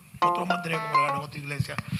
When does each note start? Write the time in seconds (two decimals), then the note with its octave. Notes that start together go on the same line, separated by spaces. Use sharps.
0.22 F3
0.50 F5
0.73 A3
0.94 C6
1.09 C#4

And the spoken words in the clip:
nosotros vamos a tener que congregar en otra iglesia